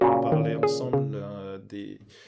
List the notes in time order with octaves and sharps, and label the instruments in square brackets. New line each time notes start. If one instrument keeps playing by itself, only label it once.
[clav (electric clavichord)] A#2 C#3 [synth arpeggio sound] F#4
[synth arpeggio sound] D#3
G#4
C#3